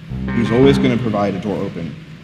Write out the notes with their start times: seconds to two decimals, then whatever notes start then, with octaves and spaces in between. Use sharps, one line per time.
0.10 C2
0.28 C3
0.45 C3
0.63 C2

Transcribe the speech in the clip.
He's always going to provide a door open